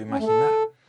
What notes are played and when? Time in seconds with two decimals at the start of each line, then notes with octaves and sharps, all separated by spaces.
0.10 C#4
0.18 A3
0.26 A4